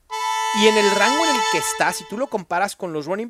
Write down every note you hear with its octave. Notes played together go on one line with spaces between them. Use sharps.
A4 B5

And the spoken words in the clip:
y en el rango en el que está, si tú lo comparas con los running